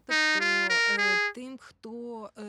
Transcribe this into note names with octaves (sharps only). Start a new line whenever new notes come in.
D#4
F4
A#4
G#4